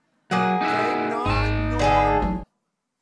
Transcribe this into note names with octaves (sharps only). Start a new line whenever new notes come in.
F#3 A#3 G#4 F#5
D#4 F#4 E5
G#1 D#4 A5
D3 G#4 A4
E3 F#3